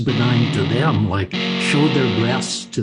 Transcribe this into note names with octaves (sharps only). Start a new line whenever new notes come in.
D#2 C#3
F#3 A#3